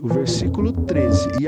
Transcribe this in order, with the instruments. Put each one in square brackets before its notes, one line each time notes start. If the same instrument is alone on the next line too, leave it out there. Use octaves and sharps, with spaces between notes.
[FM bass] E3
A#2
F2
F2
E2
[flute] C#5
[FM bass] F#2 [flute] D5
[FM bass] F#2
F2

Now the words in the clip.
o versículo 13 e